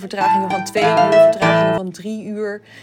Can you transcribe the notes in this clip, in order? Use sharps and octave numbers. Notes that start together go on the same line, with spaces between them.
A2 G3 A5
G5
E5
A2 E3 A3 F5
F5
E5
A2 E3 A3 D5